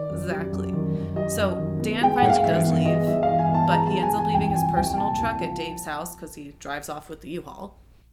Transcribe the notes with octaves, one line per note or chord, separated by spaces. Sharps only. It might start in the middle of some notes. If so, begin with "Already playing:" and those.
Already playing: D#3 D5
F#2
G3
F#2
D#3
F#2
G3 D#5
F#2
D#3
B3
G#3 G5
G2 F#5
F5
E3 E5
B3
G#3 D#5
G2 E5
F5
E3
G#5
B3
A5
G#3 A#5
G2 A5
G#5
E3
G#5
C2 G5
F3 G#5
C2 G5
A#2 A5
C2
F3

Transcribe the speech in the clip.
Exactly. So Dan finally does leave, but he ends up leaving his personal truck at Dave's house because he drives off with the U-Haul.